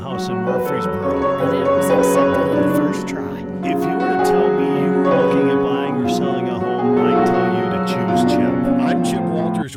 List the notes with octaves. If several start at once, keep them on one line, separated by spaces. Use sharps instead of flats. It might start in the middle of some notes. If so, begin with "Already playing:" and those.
Already playing: F#3
F#3 F#4
F#3 F#4
F#3 B4
F#3 A4
F#3
C#3 C#5
C#3 C#5
C#3 B4
C#3
C#5
F#3
B4
C#3
C#3 C#5
C#3 B4
F#3 D4
C#3 D4
F#3
C#3
C#3
F#3
C#3 F4
C#3 F#4
F#3 F#4
F#4
F#3 G#4
F#3
C#3
F#3
C#3
C#5
C#3 B4
C#3
C#3
C#3
B2 G#4
F#3 F4
F#3 F#4
F#3
F#3 F#4
B2 G#4
F#3 A4
F4
F#3 F#4
F#3 F#4
F#3
F#3
F#3
B2 F4
B2 D4
B2 C#4
B2 C#4
F3 F4
A2
F3
A2